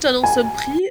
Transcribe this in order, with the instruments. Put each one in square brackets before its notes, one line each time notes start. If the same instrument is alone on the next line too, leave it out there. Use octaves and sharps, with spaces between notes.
[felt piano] G#5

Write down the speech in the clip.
t'annonce un prix,